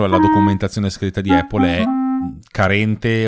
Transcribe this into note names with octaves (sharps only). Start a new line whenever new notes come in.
E4
D#4
C#4
C4
A3
C4